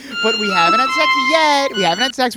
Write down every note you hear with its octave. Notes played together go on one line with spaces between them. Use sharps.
F6
E6
C6
F#6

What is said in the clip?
but we haven't had sex yet. We haven't had sex.